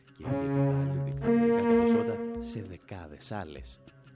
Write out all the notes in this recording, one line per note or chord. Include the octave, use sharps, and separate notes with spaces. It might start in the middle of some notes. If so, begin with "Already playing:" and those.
C#3
A#3